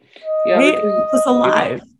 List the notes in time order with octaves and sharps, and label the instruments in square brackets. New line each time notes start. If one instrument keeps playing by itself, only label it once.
[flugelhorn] D#5